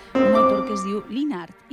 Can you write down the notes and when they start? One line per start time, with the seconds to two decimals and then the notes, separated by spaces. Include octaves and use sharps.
0.15 C4
0.35 D6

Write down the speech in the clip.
un autor que es diu Linard